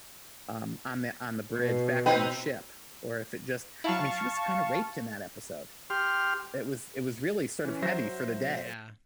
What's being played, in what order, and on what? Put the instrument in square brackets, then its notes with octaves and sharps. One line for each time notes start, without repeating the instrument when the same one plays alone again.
[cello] B2
[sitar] C4 D#4 B4 [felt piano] G5
[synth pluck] F#3 E4 [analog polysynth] F5 A5 C#6
[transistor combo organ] G4 C6 F6
[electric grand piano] E3 C#4
[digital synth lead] F#3 [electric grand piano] C5 E5 A#6